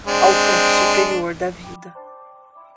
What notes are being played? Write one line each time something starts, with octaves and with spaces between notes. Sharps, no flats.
G#3 C4 D4